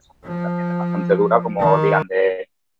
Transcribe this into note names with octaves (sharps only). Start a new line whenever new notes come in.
F3
D#3